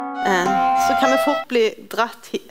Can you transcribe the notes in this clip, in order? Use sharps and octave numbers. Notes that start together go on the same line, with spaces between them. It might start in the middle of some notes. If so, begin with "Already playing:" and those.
Already playing: B3 C#4
F#5
C4 F5
F5
E5